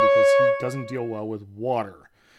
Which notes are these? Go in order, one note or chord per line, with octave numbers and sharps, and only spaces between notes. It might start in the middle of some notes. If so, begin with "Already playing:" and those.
Already playing: C#5